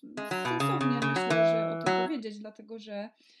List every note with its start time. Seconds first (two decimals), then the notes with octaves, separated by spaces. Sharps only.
0.17 G#3
0.31 F#3
0.45 B2
0.60 C#3
0.81 C#3
1.02 C#3
1.16 F#3
1.30 E3
1.86 F#3